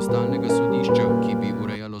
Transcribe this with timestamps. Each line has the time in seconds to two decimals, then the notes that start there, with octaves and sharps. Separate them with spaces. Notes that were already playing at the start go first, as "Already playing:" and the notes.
Already playing: G3 A#3 A#4
0.09 A#2 B4
0.29 C#4
0.49 C#4 A#4
0.69 G3
0.88 A#2 B4
1.09 A#2